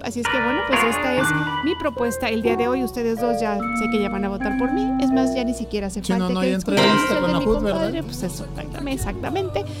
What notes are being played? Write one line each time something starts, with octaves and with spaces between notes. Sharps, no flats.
A#4 B4 D5
B3 F4 G#4 A#4 C#5
D4 G#4
D#3 D4 D6 F#6
B5
C5
F#4
A4 D5 F5
A#3 E6 C#7
C4 G5 G#6 D7
F4 A#4 E5
A#4 C5 B5